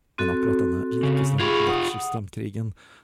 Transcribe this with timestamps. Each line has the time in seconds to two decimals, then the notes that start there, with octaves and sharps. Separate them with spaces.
0.18 C4 F#4 A4
1.03 C#3
1.40 F4 G4 G#4 B5 C#6
1.67 F#5 D#6